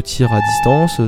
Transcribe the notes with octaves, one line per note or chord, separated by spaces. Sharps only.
G#5 A5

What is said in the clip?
tir à distance,